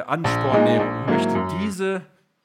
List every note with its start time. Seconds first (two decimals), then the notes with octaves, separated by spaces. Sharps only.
0.24 A#1
0.52 A#2 G#3 D#4
0.79 A#1
1.07 G#2 F#3 A#3 E4
1.35 F#2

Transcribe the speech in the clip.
Ansporn nehmen und möchte diese